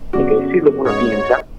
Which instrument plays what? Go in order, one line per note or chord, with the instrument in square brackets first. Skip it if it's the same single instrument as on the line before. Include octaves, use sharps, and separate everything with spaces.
[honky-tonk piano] G1 F#2 D6 [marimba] B3 G#4 D5 [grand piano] F#4
[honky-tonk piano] G#2 C#4 [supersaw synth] C#5 [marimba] D#6